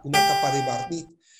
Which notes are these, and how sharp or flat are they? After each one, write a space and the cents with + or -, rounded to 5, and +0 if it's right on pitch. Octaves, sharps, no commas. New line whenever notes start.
G4 +15